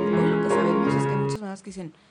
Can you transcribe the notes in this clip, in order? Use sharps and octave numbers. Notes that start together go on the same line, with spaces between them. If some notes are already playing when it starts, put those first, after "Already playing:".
Already playing: E3 G#3 C#4 F4 A#4
E3
G#3 C#4 F4 A#4
C#3